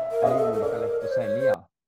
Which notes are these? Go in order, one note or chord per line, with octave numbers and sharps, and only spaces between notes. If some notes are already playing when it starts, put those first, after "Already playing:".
Already playing: E5
A#4
G#4 D#5
A4
A4
A#4 D5
C#5
C5
C#5
C5